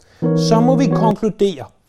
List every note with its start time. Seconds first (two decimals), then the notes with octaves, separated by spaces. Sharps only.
0.22 E3 B3 D#4 A#4 C#5
0.90 E3 B3 F#4 C#5